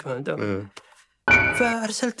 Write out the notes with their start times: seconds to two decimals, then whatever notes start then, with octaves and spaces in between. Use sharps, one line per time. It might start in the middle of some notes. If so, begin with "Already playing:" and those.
1.28 F#6
1.31 D7
1.34 C#7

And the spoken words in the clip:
فهمت إيه. فأرسلت